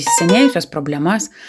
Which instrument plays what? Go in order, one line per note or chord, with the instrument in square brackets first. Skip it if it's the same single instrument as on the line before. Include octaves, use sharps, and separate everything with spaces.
[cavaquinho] A#5
C5
B4